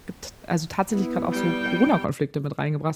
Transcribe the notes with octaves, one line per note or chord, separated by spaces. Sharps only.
B3 E4
G3 G5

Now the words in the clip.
also tatsächlich gerade auch so Corona-Konflikte mit reingebracht.